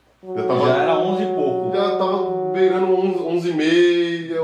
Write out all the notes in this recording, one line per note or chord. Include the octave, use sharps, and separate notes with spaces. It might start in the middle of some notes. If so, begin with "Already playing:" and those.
F#3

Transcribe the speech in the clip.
Já tava, Já era 11 e pouco. já tava beirando 11, 11 e meia,